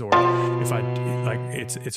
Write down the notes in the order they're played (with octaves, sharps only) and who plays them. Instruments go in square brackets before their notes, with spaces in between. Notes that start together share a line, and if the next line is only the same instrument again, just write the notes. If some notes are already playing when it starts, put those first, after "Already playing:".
[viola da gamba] B2 [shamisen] F3